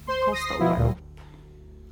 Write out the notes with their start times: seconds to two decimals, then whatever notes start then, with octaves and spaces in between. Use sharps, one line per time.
0.07 C5 C6
0.32 D#6 A#6 C7
0.59 B2 F3 B3 E4 F4
0.77 D2 A#2